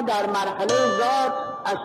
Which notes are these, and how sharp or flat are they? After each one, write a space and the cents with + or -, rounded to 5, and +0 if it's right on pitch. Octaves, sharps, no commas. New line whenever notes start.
D5 -5